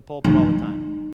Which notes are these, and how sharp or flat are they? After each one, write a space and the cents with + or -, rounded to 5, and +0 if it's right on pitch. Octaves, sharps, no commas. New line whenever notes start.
D#4 -30